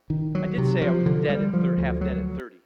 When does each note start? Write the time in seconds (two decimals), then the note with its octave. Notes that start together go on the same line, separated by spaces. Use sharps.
0.10 D#3
0.35 F#3
0.58 C3
0.81 F3
1.06 D3
1.29 G3
1.53 F3
1.78 D2
2.01 F#3